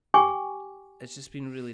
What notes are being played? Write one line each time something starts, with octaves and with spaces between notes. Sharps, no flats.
G4 G5 G#5 C#6 D6